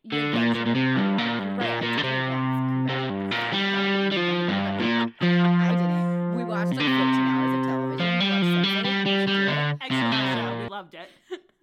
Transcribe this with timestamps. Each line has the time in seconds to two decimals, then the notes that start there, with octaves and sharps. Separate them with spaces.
0.12 D3
0.33 A#2
0.55 A#2
0.66 A#2
0.76 C3
0.97 G2
1.18 A#2
1.40 G2
1.61 A#2
1.82 A#2
1.98 D3
2.03 C3
2.89 C3
3.10 G2
3.31 A#2
3.53 G3
4.11 G3
4.16 F3
4.48 G2
4.80 A#2
5.23 F3
6.72 C3
6.80 D3
6.87 C3
8.00 F3
8.20 G3
8.42 F3
8.64 G3
8.85 G3
9.06 G3
9.27 G3
9.48 D3
9.91 C3
10.02 A#2
10.12 C3
10.34 A#2